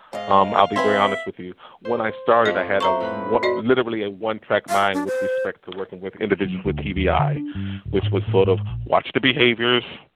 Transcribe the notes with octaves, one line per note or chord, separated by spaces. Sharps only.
G#2 D#5 F5
C4 B4 C5 E5 G#5 B5
C5
F2 D#5
C5 E5 A#5 C#6
A2 B4 B5
F#4 D5 D#5
F5
D4
C5
F#3
D2
D#2
D3
D4
G2
D1
G#2
A2
G#2
A#1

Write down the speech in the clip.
um, I'll be very honest with you. When I started, I had a literally a one-track mind with respect to working with individuals with TBI, which was sort of watch the behaviors